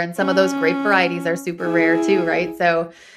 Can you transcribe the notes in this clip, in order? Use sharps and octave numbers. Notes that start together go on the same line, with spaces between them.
C#4
E4 G#4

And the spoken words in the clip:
And some of those grape varieties are super rare too, right? So